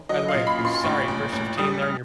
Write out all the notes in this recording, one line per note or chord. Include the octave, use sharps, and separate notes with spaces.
F#3 D#5
F5
A#2
B5
A#2
C6
A1 C#6
A1
A1
G3 D#6
F6